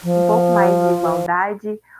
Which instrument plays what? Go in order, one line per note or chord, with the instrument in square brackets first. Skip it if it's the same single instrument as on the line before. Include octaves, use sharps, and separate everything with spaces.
[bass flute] F3